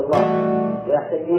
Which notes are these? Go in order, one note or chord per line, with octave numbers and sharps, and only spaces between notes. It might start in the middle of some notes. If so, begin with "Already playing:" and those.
E3 G3 A3 F#4 D5 D#5 F#5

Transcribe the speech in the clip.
الله ويحتجون